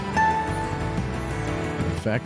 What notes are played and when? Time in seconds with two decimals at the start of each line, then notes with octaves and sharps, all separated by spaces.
0.17 A5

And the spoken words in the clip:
fact